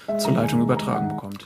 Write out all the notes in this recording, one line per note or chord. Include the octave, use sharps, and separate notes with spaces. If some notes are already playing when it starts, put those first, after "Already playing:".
G#3 E5
D#3 A#5
D#3 G#5
G#3
G#3 A#5
D#3 F#5